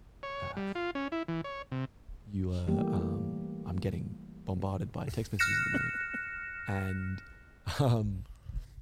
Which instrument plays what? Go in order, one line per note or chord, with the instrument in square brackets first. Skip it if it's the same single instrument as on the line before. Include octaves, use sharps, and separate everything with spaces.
[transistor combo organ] C#5
G3
F4
C#4
E4
E3
C#5
C3
[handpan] E3 G3 A3 A#3 G4
[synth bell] F6 F#6 A#6 C#7 E7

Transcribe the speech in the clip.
uh, you are. Um, I'm getting bombarded by text messages at the moment, and um,